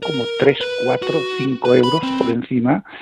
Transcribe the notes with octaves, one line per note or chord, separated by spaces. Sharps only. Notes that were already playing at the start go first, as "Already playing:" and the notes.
A#4
B4
F#4
B4
B5
C4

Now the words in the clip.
como 3, 4, 5 euros por encima